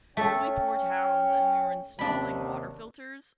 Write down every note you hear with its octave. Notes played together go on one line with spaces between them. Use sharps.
A3 C#4 A4 C#5 G5
D#2 C3 D4 B5